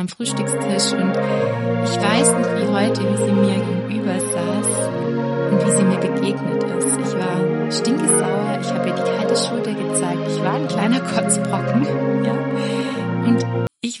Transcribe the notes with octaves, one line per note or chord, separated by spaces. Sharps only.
C#3 G#3 C4 A#4 C#5
C#5 F5
C#5 F5
C5 D#5
A#2 F3 A#3 A#4 C#5
C#5 F5
C5 D#5
A#4
A#2 G#3 C4 G#4 C5
A#4
A#2 G#3 C4
G#4 C5
C5 D#5
A#4 C#5
C#3 F3 A#3
C5 D#5
G#4 C5
C#3 G#3 C4 A#4
G#4
D#3 F#3 A#3 A#4
G#4
A#4
D#5 F#5
C#3 F#3 A#3 C#5 F5
C5 D#5
A#4 C#5
G#4 C5
D#3 G#3 C4 G#4
C5 D#5
C3 F3 G#3 C#5 F5
C#5 F5
C5 D#5
C#3 G#3 C4 A#4 C#5
A#4
A#4
A#2 F3 C4 A#4
A#4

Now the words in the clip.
am Frühstückstisch und ich weiß noch wie heute, wie sie mir gegenüber saß und wie sie mir begegnet ist. Ich war stinkesauer, ich habe ihr die kalte Schulter gezeigt, ich war ein kleiner Kotzbrocken, ja. Und ich